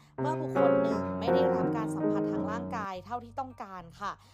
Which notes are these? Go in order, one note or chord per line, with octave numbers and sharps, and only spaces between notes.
C3
F#3 C#4 G#4 C5
F#2
F3 C4 F#4 A#4
D#3
G#3 D#4
F#2